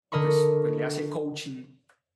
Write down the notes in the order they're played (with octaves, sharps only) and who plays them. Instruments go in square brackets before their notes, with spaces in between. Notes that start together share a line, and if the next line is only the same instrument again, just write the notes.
[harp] D3 A#4 D#5 B5 C#6